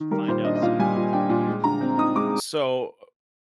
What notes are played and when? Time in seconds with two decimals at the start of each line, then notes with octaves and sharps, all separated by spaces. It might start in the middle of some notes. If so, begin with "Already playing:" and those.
Already playing: D#3
0.11 G3 A#4
0.28 A#2 C5
0.44 D4 D#5
0.55 D#5
0.62 A#2 F5
0.79 G3 G#5
0.96 A#2
1.13 D4 G5
1.30 A#2
1.47 G#3
1.64 D3 A#5
1.81 C4
1.98 D#4 D#6
2.16 G#3 D6